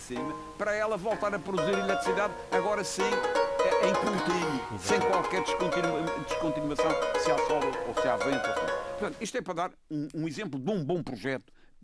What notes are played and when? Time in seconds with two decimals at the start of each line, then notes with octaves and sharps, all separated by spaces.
0.16 D#3 G#3
1.11 C#3 F3
1.57 B4 D#5
1.73 C#5 F5
1.89 C#5 F5
2.05 F3 B3 A#4 C#5
2.52 A#4 C#5
3.00 B2 G#3 B3 F#4 A#4
3.11 G#4 B4
3.23 G#4 B4
3.35 A#4 C#5
3.59 B4 D#5
3.71 A#4 C#5
3.83 B4 D#5
3.94 F3 B3 F4 G#4
4.06 F4 G#4
4.18 D#4 F#4
4.30 F4 G#4
4.42 F#4 A#4
4.89 B2 F#3 B3 F#4 A#4
5.01 F#4 A#4
5.13 F4 G#4
5.24 F4 G#4
5.36 F#4 A#4
5.48 A#4 C#5
5.60 B4 D#5
5.72 C#5 F5
5.83 F3 A#3 C#5 F5
6.07 A#4 C#5
6.31 B4 D#5
6.79 F3 B4 D#5
6.83 A#3
6.90 C#5 F5
7.02 B4 D#5
7.14 G#4 B4
7.25 B4 D#5
7.38 A#4 C#5
7.49 F#4 A#4
7.61 G#4 B4
7.73 C#3 F3
7.97 B4 D#5
8.20 C#5 F5
8.32 D#5 F#5
8.44 C#5 F5
8.56 B4 D#5
8.68 F3 G#3 C#5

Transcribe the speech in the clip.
cima, para ela voltar a produzir eletricidade, agora sim, eh, em contínuo, sem qualquer descontinua- descontinuação, se há sol ou se há vento ou se não há. Portanto, isto é para dar um, um exemplo de um bom projeto,